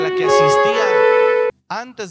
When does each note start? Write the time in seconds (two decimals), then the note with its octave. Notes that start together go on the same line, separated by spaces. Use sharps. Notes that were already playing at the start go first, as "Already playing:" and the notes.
Already playing: F#4
0.26 G#4 C#5
0.74 A4 B4